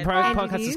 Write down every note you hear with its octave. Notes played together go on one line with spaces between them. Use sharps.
F#4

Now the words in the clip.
the pro- podcast is is?